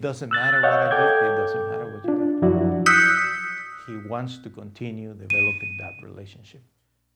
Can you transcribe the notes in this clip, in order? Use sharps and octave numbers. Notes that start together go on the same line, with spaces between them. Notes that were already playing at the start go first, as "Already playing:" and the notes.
E6 F#6 A6
C#5 D#5 F5 F#5 G6
A4 G5 D6 G6 G#6
D4 F4
F#2 F3 F#3 E4 F#4 D5
D#6 E6 F#6 G6 B6 C#7
D#7